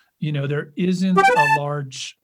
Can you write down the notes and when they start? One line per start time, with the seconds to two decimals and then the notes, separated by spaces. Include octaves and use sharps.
1.17 G4
1.23 G5
1.29 B4
1.35 A5